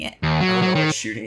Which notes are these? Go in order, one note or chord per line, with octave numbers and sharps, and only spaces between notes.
D#2
F#3
F#3
D#3